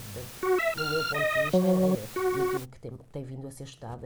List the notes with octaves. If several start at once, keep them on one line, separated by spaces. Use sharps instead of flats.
F#4
E5
F6
D#5
F#3
F#4